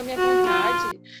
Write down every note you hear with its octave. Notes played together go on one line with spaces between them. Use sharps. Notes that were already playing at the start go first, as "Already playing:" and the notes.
F#4
F4